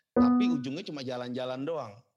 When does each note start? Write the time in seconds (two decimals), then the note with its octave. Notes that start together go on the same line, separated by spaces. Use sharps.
0.16 B3